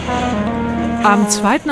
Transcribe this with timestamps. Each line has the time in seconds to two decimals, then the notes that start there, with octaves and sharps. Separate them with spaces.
0.08 B3
0.22 B3
0.33 G#3
0.47 A#3
1.23 G#3